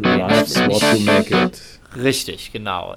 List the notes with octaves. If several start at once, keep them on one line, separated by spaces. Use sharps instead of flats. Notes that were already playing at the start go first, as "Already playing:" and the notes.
F#3 B3
A3 D4
F#3 B3
A3 D4
A3 D4
F#3 B3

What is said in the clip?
Nee, Life's nicht, What You Make It. Richtig, genau.